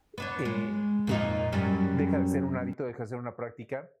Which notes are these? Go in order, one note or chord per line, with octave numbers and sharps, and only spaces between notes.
B3 D4 C#5
G#3
F2 A#2 D#4
F#2 G3 C#4